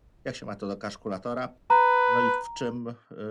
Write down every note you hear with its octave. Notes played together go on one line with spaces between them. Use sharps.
B4 A#5